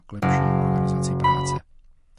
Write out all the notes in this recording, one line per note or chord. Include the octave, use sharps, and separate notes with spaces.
F#1
B5